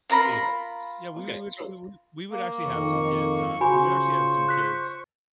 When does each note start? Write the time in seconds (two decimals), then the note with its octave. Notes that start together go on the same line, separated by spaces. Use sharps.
0.10 F4 A#4 A#5 B5
2.31 A#3
2.65 F2 D#3 C#6
3.60 C#3 F4 F#4 C5 G#5 B5
4.49 F#6 B6